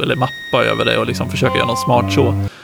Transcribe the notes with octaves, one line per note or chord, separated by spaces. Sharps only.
A#6
F#2
C4
G2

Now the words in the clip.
eller mappa över det och liksom försöka göra något smart så.